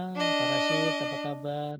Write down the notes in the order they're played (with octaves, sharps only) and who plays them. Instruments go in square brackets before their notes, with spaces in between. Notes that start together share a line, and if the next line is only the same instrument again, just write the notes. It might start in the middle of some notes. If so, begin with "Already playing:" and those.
[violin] D4 D#5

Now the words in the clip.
Pak Rashid, apa kabar?